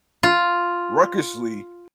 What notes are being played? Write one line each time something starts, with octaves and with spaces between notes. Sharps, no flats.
F4